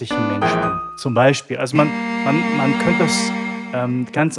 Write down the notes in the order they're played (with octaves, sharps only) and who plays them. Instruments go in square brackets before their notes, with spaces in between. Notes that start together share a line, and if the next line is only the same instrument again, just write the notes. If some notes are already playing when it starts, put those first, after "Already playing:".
[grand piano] B3 D4
A#1 E3 G#3 A#4 G5 D#6
D#6
[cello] G3 A#3